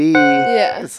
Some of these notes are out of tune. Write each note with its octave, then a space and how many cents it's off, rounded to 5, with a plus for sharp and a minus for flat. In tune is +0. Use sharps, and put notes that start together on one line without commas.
C5 -5 F#5 -5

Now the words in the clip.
Yeah. It's